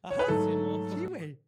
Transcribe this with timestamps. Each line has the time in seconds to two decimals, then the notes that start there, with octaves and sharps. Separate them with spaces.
0.10 C#5
0.19 B4
0.28 G#2 F#3 A3 A4